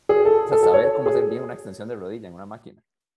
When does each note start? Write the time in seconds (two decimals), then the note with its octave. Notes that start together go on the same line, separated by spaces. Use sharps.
0.09 G#4
0.25 A4
0.52 A4
0.63 A4
0.74 C#5
1.06 G#4